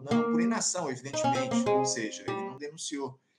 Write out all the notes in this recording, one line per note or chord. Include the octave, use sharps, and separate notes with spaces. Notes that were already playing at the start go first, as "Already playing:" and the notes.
A#3
D#4
C#4
C4
A#3
G#3
G3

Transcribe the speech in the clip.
não, por inação, evidentemente, ou seja, ele não denunciou